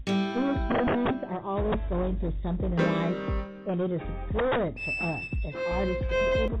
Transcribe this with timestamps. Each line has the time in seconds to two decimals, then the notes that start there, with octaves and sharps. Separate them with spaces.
0.07 G3 E4
2.77 D#3 G3 C4
4.79 E7
5.54 C5
6.10 C5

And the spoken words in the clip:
We as humans are always going through something in life and it is good for us as artists to be able